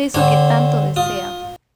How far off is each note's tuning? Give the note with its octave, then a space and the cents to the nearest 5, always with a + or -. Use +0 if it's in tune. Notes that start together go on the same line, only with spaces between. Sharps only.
D3 +0 C4 +5 C#5 -30
F4 +25 D#6 +0